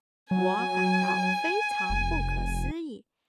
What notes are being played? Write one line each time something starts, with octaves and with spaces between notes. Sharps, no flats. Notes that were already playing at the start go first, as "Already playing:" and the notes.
F#3 G#5
F1